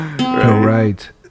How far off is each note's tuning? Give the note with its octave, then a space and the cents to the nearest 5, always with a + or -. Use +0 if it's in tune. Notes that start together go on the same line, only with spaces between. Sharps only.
C4 -35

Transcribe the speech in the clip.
You're right.